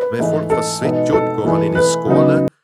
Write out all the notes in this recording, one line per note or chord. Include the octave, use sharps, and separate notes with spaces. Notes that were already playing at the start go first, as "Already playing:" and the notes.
Already playing: B4
G#2 E3 A3 D#4 G#4
A4
B2 G#3 B3 D#4
A4
E3 A3 E4 G#4 B4
B4
C#3 F#3 B3 D#4